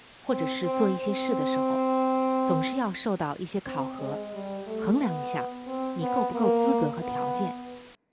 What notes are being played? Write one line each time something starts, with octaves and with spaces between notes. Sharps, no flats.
C4
C4
C4
C4
G#3
G3
A3
B3
C4
B3
A#3
B3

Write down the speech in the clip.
或者是做一些事的时候，总是要受到一些考核，衡量一下你够不够资格和条件。